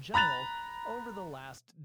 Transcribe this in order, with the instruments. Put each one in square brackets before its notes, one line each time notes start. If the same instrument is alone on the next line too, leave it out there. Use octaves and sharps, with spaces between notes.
[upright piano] A#5 B5 F#6 A6 F7